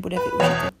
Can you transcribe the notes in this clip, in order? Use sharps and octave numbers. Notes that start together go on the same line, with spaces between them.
B4
E2 B2 C#5